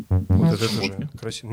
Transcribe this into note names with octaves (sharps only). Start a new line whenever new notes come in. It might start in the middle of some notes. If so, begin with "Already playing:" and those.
F#2
F#2
E3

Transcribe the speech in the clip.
Вот это тоже красиво.